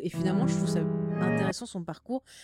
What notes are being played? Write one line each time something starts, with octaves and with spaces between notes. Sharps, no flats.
E3
G3
E3
G#3
A#2 A#3 C#4 G#4 D#5